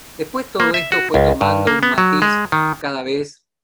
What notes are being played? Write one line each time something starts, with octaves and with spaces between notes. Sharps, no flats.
A#3
E5
F#4
C#2
G2
A#3
B3
F#3
G#3
D#3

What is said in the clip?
Después todo esto fue tomando un matiz cada vez,